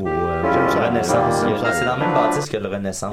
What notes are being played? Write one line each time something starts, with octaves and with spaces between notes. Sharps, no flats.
G4
G3 G#3 C#4 E4 F4
F#3
A#2 D#3 G3 A#3
F5 A#5 F6
F3 F#3 A3 D4 B4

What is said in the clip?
Oui. euh, J'aime ça. Renaissance. C'est dans le même bâtisse que le Renaissance.